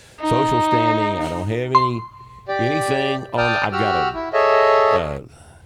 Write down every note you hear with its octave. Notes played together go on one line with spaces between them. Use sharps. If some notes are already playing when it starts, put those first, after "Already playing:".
D#4
C6
G4 D5
D5 G5 A5 D#6 F6
F#4 G4 F#5 E6 F6
E4
G#4 A4 C#5 D#5 E5